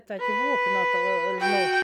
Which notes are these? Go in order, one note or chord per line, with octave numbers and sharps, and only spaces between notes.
B4
F#4 G5